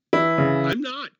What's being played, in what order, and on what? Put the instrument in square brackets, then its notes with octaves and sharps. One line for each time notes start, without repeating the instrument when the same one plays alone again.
[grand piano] E3 E4
C#3